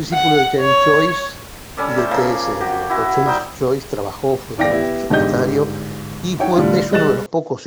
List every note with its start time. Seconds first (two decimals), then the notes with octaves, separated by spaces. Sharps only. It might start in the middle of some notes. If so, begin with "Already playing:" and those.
0.13 F#5
0.60 C#5
1.77 G3 C#4 A4 D5
1.97 A3 C5 C#5
2.11 C#3 F3 A#3
2.60 F#4 G4
2.90 E4 F#4 G#5
3.26 G3 D#4 C5 G5
4.57 E2 D#3 D5 F5 G5 A#6
4.71 B3 E4 G4
5.10 G1 G#2 D3 G4 D#5 G6
6.39 D#4 E4 F#4 C#5 G5
6.56 A2 D3 G3 D4 F4
6.91 G3 G#3 D#5 F#6 A6 E7